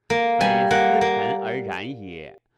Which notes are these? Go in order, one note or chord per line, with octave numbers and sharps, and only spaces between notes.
A#3
G3 G#5
A#3 F#5
A#3